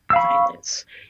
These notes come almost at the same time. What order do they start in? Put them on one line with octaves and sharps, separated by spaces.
E6 F5 B5 C#6